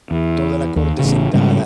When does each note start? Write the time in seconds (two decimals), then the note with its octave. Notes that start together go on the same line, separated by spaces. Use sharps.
0.11 E2
0.76 D#2
0.99 A1 C#3
1.33 G#2 C#3 G3